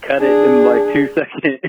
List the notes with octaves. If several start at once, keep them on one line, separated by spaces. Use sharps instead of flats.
D4 G#4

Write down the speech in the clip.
cut it in like two second